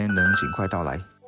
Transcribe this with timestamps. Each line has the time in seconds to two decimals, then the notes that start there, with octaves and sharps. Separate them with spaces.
0.09 F#6
0.17 G6
0.25 F#6
0.33 E6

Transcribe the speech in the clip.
能尽快到来。